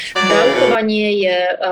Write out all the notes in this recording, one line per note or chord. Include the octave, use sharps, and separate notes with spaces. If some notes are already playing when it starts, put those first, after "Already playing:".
F#3 D5
E3
C#3
B2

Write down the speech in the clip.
Dávkovanie je e,